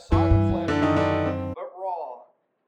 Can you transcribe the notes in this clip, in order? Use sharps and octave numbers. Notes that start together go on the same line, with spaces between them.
F#2 E3 E4
G2
F#2
D3 D4
D#3 D#4
D3 D4
C4